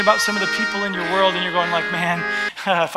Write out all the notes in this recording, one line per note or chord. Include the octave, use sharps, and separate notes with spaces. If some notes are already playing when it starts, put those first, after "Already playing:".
Already playing: A#4
G#3 D#4 G4
G#3 D#4 G4 G#4
G#3 D4 F4
G#3 C4 G4 G#4